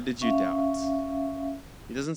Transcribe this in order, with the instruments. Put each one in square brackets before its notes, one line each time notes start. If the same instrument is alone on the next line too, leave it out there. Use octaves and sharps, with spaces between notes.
[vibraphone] C#4 E5 F5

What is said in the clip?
did you doubt? He doesn't